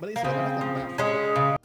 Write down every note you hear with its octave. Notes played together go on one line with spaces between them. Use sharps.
A#3
C#3 C4
F3
G#3 C#4
C#3